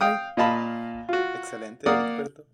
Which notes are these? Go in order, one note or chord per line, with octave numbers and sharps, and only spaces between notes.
F5 G5 D#6
A#2 D#5 F5 A5 B5
F4 F#4
A#3 A#4 D5 F5 F#5 D#6